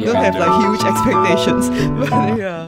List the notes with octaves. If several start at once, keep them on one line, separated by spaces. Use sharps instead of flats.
F#2 E5 A5
E6
F#3 A5 D6
B5 E6
A2 A5 D6
B5 E6
F#3 A5 D6
B4 E5
E2 B4
D3
A2 F#5 B5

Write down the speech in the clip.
don't have like huge expectations. But yeah.